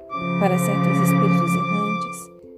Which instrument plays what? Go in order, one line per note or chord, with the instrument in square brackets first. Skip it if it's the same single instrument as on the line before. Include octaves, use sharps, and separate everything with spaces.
[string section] C#3 F3 [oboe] D6